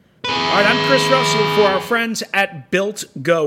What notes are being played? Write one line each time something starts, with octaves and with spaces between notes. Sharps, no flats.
G#4 B4